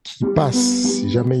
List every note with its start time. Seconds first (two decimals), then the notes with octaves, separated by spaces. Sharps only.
0.22 G3
0.53 B3
0.84 G3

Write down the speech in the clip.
qu'il passe, si jamais